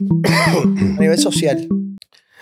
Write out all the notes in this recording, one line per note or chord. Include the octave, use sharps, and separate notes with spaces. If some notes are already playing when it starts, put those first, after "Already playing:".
Already playing: G3
E3
E3
E3
G3
G3
G3
D4
E3
E4
G3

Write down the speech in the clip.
a nivel social.